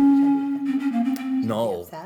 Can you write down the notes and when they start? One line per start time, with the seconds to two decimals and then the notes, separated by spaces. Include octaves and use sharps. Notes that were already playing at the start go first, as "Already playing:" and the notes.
Already playing: C#4
0.67 C4
0.79 C#4
0.92 A#3
1.04 C4
1.17 C4